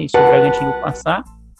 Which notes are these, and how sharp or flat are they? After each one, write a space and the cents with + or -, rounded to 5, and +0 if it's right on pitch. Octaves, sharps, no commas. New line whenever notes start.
B4 -20 F#5 +0 A5 +0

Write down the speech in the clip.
E se o Bragantino passar.